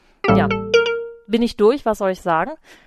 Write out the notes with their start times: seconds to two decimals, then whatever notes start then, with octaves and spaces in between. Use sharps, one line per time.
0.24 G4
0.28 A1 A2 G3 A#3 A4
0.51 A4
0.74 A#4
0.86 A#4